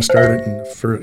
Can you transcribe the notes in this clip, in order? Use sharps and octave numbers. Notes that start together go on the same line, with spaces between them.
C5
E5
G4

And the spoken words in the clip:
to start it in the fir-